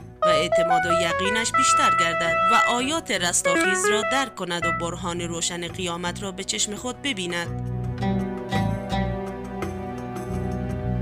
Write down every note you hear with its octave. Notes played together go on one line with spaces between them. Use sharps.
D#5
E5
F#5
E5
C#5
B4
E5
E5
E5
E5
E5
E5
C#5
E4
F#4
G#4
E5
E5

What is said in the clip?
و اعتماد و یقینش بیشتر گردد و آیات رستاخیز را درک کند و برهان روشن قیامت را به چشم خود ببیند.